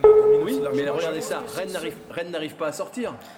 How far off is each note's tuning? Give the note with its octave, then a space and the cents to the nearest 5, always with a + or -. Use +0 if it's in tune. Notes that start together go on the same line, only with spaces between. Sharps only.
A4 -35